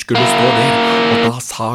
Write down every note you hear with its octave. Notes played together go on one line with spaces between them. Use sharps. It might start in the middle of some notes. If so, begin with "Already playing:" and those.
A#3 E4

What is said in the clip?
skulle stå der, og da sa